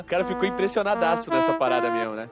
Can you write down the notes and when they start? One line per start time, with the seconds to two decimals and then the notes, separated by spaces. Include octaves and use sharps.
0.20 B3
0.94 A#3
1.30 E4
1.67 F4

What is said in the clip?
O cara ficou impressionadaço nessa parada mesmo, né?